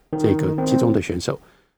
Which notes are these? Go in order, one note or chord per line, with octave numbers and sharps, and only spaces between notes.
D#3
C4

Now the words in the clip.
这个其中的选手，